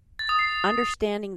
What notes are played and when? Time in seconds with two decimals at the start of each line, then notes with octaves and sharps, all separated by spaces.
0.19 A6
0.29 D#6
0.39 C7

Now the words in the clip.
understanding